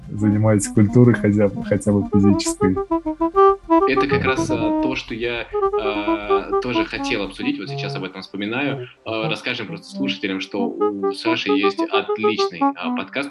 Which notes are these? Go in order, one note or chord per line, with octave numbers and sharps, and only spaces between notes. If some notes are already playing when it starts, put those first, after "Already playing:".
C#4
B3
A#3
G#3
A#3
G#3
G3
G#3
A#3
G#4
G4
D#4
E4
E4
G#4
G4
E4
D#4
E4
G4
E4
G4
G4
G#4
G4
E4
D#4
D#4
G#4
G4
G#4
G4
D#4
E4
G4
G4
E4
C#4
B3
C#3
C#3
B2
G#2
D#3
E3
G3
A#3
G#4
G4
E4
G#4
G4
E4
G4
G#4
G#4
G4
C#4
B3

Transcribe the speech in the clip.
занимайтесь культурой хотя, хотя бы физической. Это как вот раз это. то, что я э, тоже хотел обсудить, вот сейчас об этом вспоминаю. Э, расскажем просто слушателям, что у Саши есть отличный э, подкаст,